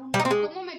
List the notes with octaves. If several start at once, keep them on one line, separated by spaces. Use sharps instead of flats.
G3
D#4
C4
G#3